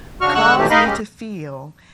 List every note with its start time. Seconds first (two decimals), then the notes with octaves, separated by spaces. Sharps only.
0.21 C#3 D4 F#4 C#6 F6
0.35 D3 G#3 F#5 C#6 E6 F#6
0.57 B2 D#3 E3 F#3 A3 G4
0.70 D#4 A#4 D#5 F5 B5
0.85 G#3 C#4 G4